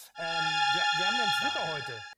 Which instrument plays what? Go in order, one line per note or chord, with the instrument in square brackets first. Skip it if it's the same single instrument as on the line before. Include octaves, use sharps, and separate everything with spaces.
[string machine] G#5 F6 G#6 A6